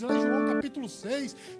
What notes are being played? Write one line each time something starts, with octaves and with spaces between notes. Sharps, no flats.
A3 D4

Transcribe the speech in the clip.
Lá em João capítulo 6,